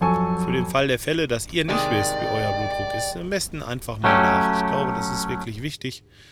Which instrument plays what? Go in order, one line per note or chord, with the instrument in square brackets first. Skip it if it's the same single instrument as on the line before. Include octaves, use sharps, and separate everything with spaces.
[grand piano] F2 F#3 A4 G#5 C#6
[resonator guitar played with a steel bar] C3 D#3 G#3 [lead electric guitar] D5 [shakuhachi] G5
[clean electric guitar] F#3 A3 C#4 G4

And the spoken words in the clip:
für den Fall der Fälle, dass ihr nicht wisst, wie euer Blutdruck ist, am besten einfach mal nach. Ich glaube, das ist wirklich wichtig.